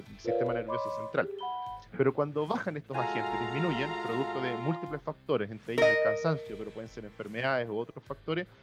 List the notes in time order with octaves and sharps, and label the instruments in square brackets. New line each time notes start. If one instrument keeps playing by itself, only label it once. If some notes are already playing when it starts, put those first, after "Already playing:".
[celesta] F4 A#4 B4 C#5 D5 F5
C#5 D#5 B5 C6 D6
G4 G#4
F#5 B5 G7
[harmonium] G#3 F#4 A4 [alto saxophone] F4 [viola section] F5 A#5 [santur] G#5
[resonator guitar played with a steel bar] A#4 D#5